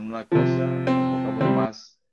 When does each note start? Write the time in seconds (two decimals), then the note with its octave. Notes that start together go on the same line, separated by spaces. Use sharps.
0.32 C3 F3
0.87 C4
1.41 C3 G3 C4